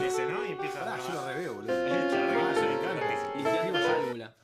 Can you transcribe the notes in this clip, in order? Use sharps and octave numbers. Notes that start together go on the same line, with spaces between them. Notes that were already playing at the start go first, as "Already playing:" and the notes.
Already playing: F#4
A4
G#4
G4
F#4
C4 F4
C#4
G4
A#4
A4
G#4
E4 A4
F4
B4
A#4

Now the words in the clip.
Dice, ¿no? Y empieza a yo lo reveo, boludo. La verdad que me suena encanta. interesantísimo. Limpiando la válvula.